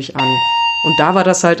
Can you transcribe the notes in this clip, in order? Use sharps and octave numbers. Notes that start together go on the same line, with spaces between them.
A#5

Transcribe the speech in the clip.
ich an. Und da war das halt